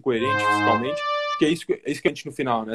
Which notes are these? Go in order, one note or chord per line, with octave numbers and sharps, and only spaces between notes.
G#2 C5
D5